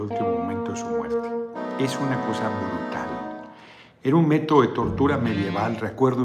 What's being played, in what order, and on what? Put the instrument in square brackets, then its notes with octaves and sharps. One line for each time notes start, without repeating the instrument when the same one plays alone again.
[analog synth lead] A#3
[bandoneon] F#3 A3 B3 D#4
[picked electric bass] F#2 E3 A3
[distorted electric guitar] F3